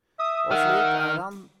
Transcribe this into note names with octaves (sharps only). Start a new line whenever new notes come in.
E5 D#6
D#3 F#5 F6